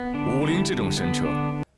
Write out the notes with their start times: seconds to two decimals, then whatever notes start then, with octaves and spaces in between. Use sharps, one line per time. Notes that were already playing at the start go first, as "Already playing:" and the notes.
Already playing: B3
0.14 D3 D4
0.41 G3 E4
0.70 D3
0.98 B3
1.24 D3 D4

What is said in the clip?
五菱这种神车，